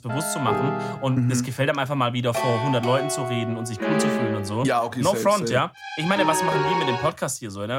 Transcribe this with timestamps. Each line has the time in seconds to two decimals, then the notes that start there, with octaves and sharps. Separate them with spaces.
0.09 G#3 E5 F5 A5
0.47 B2 D#3 G3 G4 G#4
2.34 A3 F#4 G5 B6
2.83 F#4 E5 F#5
3.80 G#3 A3 E4 G4 C#5 G#5
5.72 G5 G#5
6.16 D#4 F#4 A4 C#5 G#5 A#5
6.51 G4 A#4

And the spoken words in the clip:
bewusst zu machen und es mhm. gefällt einem einfach mal wieder vor 100 Leuten zu reden und sich cool zu fühlen und so. Ja, okay. No safe, front, safe. ja. Ich meine, was machen wir mit dem Podcast hier so, ne?